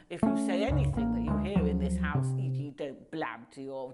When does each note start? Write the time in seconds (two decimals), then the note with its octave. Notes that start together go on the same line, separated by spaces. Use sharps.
0.23 A3 C#4
0.68 C#2 F#2 C#3
0.93 A1 A#3
1.27 D2 G#3
1.56 D2 F3 F#3
2.15 C3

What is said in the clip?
If you say anything that you hear in this house, e.g., don't blab to your